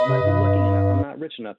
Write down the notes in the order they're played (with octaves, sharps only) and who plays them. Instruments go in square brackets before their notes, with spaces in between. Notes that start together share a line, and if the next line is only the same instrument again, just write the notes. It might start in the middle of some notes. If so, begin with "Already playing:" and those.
Already playing: [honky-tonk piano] B4 D#5
[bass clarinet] C3
G2